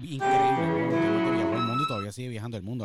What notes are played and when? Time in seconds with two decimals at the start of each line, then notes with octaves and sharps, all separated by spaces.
0.21 C#3 G4
0.57 E3
0.91 C#3 F#3 E4
1.54 E6